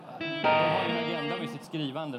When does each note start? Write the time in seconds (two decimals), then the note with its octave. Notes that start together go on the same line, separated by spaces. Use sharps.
0.21 E4
0.44 B3 A4 A#4 D#5 G5
0.89 A#3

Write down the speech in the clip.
de har ju en agenda med sitt skrivande.